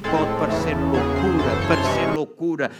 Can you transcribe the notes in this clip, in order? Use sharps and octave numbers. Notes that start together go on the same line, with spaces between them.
A2 G#3 C4 A4
E2 C#3 E3
E2 C#3 F#3 G#4
C5
F#2 C#3 E3 A4
C5
C#5
C6
C3 E3 G#3 C#4 C#6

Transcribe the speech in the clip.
pode parecer loucura, parecer loucura,